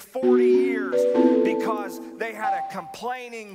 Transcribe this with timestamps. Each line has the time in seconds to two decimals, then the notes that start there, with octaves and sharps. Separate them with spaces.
0.23 B3 F#4
0.54 C#4
0.92 B4 D5
1.14 B3 C4 E4 F4 A4 A5
2.43 G5